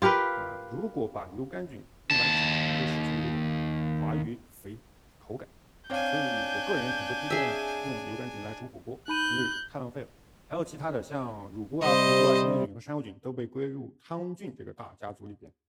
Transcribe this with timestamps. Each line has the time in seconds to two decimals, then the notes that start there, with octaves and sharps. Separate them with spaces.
0.02 F4 G4 A#4 B4
2.11 D#2 A5
5.90 C4 D4 C#5 F5 G#5 G6
7.30 G#4 E5
9.08 D#4 B5 F#6 G6 D#7
11.82 C3 G3 C5 D#5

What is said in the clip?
啊，如果把牛肝菌用来煮，你就失去了这种滑鱼肥的口感啊。所以我个人很不推荐用牛肝菌来煮火锅，因为太浪费了。还有其他的，像乳菇啊、红菇啊、青椒菌和珊瑚菌都被归入汤菌这个大家族里边。